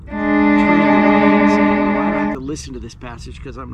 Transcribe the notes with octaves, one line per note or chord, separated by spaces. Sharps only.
G#3 D4